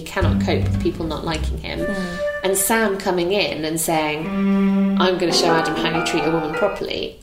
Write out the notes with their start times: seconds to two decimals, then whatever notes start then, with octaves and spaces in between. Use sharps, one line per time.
0.21 G2 G3
0.62 D2
0.74 C#4
1.02 D#3
1.33 C2
1.78 D5
4.23 G3
5.29 G3 A#3 C4 F4 F#4 G#4
5.47 A4 B4 D#5 G5 D6 F#6
5.76 E3 A#3 B3
5.94 F5 G#5 D#6 F6 D7 D#7
6.17 B4 G5 A5
6.52 A#4 B4 F6 B6 D#7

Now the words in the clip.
cannot cope with people not liking him. Hmm. And Sam coming in and saying, I'm going to show Adam how you treat a woman properly,